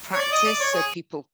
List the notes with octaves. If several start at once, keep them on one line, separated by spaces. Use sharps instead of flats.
C#5
D5
D#5
D5
C#5
G#4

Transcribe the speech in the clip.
practice so people